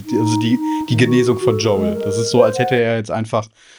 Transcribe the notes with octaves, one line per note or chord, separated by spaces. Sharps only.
D#4
D#4
D#3
F#4
F#4
A4
G#4
G#3
A#4
C5
F#5